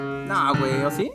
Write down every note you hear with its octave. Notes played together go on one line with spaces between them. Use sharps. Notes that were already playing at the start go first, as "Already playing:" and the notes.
Already playing: C#3
D3
D#3